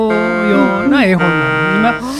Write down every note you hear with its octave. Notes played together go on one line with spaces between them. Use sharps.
F3
D#3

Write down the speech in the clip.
ような絵本なんです、うんうん、今